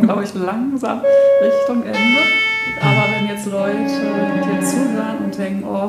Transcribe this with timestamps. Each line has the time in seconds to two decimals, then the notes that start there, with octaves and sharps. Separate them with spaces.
1.03 C#5
1.93 A4
2.80 A4
3.53 D#3 F#3 G3 C#4 D4